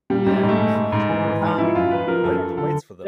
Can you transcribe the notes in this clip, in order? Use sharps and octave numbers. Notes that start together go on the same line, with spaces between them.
A#2 G3
G#2 G3
G#2
A3
G#2
G#2
G#2
E3
E3
G#2
F3 E4
F#2 F4
F3 B4
F3 A#4
F#2 A4
F3
D3 A4